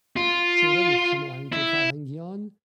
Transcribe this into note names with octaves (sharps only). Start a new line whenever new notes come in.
F4
E4